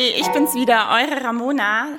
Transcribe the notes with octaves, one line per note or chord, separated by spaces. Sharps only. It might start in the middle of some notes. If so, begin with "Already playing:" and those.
F#3 B4 F#5 A5